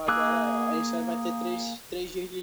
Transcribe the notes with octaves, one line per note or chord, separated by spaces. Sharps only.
A#3 G#4 D6 E6 F#6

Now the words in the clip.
agora a gente só vai ter três, três dias de